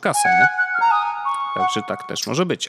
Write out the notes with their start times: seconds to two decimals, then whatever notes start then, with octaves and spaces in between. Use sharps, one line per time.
0.14 G#5
0.24 F#5 G#6
0.41 F#6
0.58 F#6
0.75 F6
0.81 A#5
0.91 G#5 D#6
1.25 C#6
1.59 F#5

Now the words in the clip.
kasę, nie? Także tak też może być.